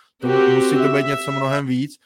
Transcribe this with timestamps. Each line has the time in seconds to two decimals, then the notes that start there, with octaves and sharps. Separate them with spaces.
0.23 C4 F#4 G4 A#4
0.79 E5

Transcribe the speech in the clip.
To musí to být něco mnohem víc.